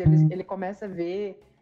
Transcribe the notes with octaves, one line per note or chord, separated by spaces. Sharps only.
D#3